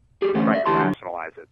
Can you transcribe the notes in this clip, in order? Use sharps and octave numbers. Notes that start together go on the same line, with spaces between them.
G3 G4 G#4
D2 E3 A3 C#4 C5 F#5
D5 E5
D2 E3 G4 A5 C6
D3 F#3